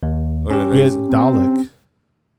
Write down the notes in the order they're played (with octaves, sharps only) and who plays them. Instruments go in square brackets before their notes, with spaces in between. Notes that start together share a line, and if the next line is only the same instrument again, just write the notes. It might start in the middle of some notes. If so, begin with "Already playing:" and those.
[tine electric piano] D#2
C#4 G4
[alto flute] C4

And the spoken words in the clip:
Or that You're Dalek.